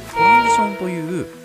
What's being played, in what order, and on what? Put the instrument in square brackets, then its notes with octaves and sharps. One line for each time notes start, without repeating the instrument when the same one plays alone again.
[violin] A#4